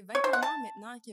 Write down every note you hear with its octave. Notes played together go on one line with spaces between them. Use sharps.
C#5
C5
F#5
A5